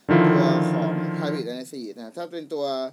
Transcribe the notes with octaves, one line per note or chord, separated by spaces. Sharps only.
D3 D#3 F3 E4 F4